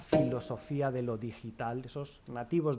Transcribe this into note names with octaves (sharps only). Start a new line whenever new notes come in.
D#3 F3 G3 B3 D#4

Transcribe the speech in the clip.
filosofía de lo digital, esos nativos